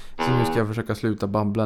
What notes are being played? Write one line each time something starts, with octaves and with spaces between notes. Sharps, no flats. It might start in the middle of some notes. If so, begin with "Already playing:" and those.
E2